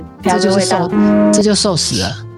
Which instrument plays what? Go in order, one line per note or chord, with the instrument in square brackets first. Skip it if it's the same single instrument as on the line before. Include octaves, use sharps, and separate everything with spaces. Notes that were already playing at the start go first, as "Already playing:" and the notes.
[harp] F#4
[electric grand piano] G#3 [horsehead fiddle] D#4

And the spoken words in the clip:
这就是寿，这就寿司了。